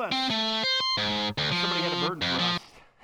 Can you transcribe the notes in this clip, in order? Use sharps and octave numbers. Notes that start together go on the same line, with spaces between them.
C4
A3
C5
C6
G#2
D2
F3
F2
F3